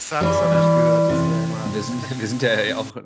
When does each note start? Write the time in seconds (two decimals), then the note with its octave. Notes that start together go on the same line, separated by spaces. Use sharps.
0.21 E3 G3
1.10 C3